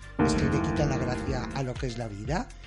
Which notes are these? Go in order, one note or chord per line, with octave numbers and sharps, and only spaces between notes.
D#2 D#3 A3
F#1
E3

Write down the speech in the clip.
Es que le quitan la gracia a lo que es la vida